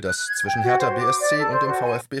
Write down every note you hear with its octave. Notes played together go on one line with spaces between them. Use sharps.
F#6
G#6
G5
F#4
C5
D6
D5
A4
C5
F#4
G#5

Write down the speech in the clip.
das zwischen Hertha BSC und dem VfB